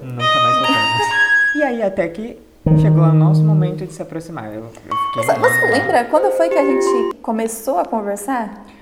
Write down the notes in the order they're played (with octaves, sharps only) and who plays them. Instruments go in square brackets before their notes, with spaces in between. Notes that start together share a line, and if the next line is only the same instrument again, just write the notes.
[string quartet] D#5
A#5
G#6
[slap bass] D#3
[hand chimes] C#6
C7
A#6
F5
C5
G4
F4
C6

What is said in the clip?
Nunca mais soltamos. e aí até que chegou o nosso momento de se aproximar. Eu, eu fiquei Nossa, um você ano lá. lembra quando foi que a gente começou a conversar?